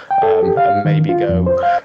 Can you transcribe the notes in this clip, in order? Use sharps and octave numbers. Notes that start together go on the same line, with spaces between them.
G5
A4
G4
F5
D#3
F4
F2
C5
F5